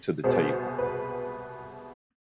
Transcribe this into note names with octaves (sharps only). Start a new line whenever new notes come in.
C2 B2 B3 G#4 C5
B4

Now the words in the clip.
to the table.